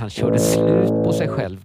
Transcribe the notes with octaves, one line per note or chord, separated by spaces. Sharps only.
A1